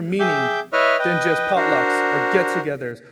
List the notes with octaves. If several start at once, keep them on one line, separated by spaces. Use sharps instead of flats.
G#4 E5 G5 D6 G6
E4 B4 C#5 D#5 E5 F6
B4 D#5 G5
D4 F#4 A#4 C5